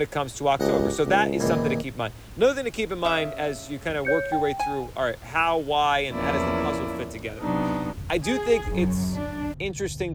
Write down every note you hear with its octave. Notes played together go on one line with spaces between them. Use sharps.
C#2 G4 D#5 F#5
C#2
A#1 D#3 E3
C#3 E5
C#5 G6 C#7
G5
G#5
E2 F3 A#3 C#4 E4 D5
C3 F#3 B3 D4 D#4
G#4
F#2
D4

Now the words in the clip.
it comes to October. So that is something to keep in mind. Another thing to keep in mind as you kind of work your way through all right, how, why, and how does the puzzle fit together. I do think it's interesting